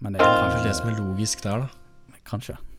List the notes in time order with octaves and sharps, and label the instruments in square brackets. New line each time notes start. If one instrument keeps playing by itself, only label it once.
[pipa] D#3 C4 F4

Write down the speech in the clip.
Men det, ja, Det er vel det som er logisk der, da. Kanskje.